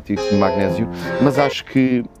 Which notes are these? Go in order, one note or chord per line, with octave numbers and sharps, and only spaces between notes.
C4 G#4
B4 E5 A5
F2
E2 C3
G#3 A#4 B6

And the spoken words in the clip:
magnésio, mas acho que